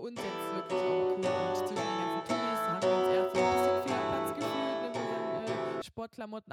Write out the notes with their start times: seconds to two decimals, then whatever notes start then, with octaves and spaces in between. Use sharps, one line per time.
0.16 E3 G3 B3 E4 A4
0.69 G2 F#3 B3 D4 F#4
1.23 G2 F#3 B3 D4 F#4
1.76 E3 A3 E4 A4
2.29 E3 A3 E4 A4
2.82 F#2 F#3 B3 E4
3.35 F#2 F#3 B3 E4
3.88 G2 E3 A3 E4
4.41 G2 E3 A3 E4
4.94 D2 C3 E3 A3 E4
5.47 D2 C3 E3 A3 E4